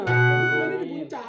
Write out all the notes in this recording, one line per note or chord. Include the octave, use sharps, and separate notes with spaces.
B2 F#5